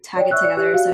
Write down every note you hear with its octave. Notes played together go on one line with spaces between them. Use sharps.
C#5 D5 G5
E5 C#6 E6 F#6
D5 C#7
G4 F#6
F#4 F5